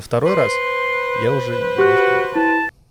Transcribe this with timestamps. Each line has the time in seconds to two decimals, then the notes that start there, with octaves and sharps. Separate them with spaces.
0.25 B4 C5 C6
1.78 F#4 G4 F#6
2.35 E4 A5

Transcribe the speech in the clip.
второй раз я уже немножко